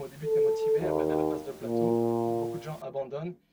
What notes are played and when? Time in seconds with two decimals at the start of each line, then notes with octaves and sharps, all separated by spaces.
0.24 A4
0.79 D#2
1.62 A#2